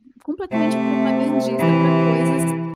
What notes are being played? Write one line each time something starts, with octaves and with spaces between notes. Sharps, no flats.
C3 A3
E3